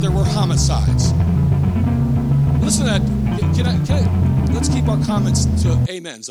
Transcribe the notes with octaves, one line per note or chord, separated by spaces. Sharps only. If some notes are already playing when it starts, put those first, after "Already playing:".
Already playing: D3 E3
C#2
C#2
C3
C#2
C#2
B2
E2 D#3 F3
E2
F3 G3
C#3
F2 F3 G3
F2 F#3 G#3
A3 B3
C3 A#3 C4
C#2
C#2
C#3
D#2 A#3
B3
D#2 G#3 A#3
D3
C2
C2
A#2
F3
F2 D3 E3
F2 E3
D#3 F3
D3
F2 E3 F#3
F2 F3 G3
F#3 G#3
C3 G3 A3
D#2 G3 A3
D4
D#2 B3 C#4
C4 D4
D3 B3 C#4
D2 A#3 C4
D2
G#3 A#3
C3
E2
E2
B2